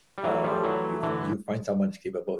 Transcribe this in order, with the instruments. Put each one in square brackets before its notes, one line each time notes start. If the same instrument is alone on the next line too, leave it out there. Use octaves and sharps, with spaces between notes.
[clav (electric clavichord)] G3
[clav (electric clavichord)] E3 F#3 [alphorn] A3
[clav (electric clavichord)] F3 G3
E3 F#3
[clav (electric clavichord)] D3 E3 [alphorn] A3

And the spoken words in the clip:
Uh, you you find someone who's capable.